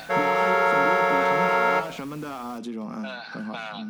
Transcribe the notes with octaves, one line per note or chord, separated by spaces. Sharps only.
F#3 A4 A#4 C#5 F5